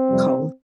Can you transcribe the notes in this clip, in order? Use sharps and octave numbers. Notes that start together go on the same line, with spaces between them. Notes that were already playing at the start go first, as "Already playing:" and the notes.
Already playing: C4
F2 C3 G3